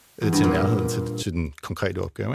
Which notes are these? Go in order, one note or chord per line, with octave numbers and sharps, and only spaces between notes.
E2
G2
A#2
G2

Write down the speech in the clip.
øh, til nærheden til, til den konkrete opgave.